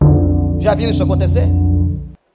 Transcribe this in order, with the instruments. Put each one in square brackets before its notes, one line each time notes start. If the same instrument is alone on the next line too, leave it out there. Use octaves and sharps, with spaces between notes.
[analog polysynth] B1 F2 D3